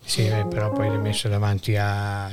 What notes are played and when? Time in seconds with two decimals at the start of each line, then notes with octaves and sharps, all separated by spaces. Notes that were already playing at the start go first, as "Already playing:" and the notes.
0.16 F#3
0.32 G#4
0.44 F3
0.59 C5
0.72 C#4
0.89 A#4
1.02 G#3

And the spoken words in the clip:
Sì, eh, però poi l'ha messo davanti a...